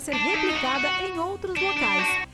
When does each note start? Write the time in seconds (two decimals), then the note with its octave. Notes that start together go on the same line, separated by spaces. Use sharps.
0.13 D4
0.34 D#4
0.49 D#4
0.55 F#4
0.75 F#4
1.57 D4
1.77 D4
1.99 F#4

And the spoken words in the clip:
ser replicada em outros locais.